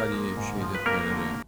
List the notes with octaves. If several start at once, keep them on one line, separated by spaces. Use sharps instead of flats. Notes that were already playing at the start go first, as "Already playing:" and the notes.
Already playing: A#3 A#4
F3 G#3
G#2
F3 G#3
B4
F2 A#3 A#4
D3 F#3 A3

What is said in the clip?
Ali'yi şehit etmeleri,